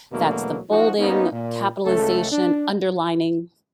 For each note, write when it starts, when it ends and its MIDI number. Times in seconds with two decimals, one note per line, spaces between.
0.13 0.60 40
0.13 0.60 47
0.13 0.60 50
0.13 0.60 54
0.13 0.60 57
0.13 0.60 58
0.70 0.92 53
0.70 0.92 63
0.70 0.92 66
0.99 1.30 58
0.99 1.30 59
0.99 1.30 61
0.99 1.30 63
1.32 1.69 46
1.85 2.29 37
1.85 2.29 57
1.85 2.29 69
2.32 2.68 62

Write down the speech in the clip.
That's the bolding, capitalization, underlining,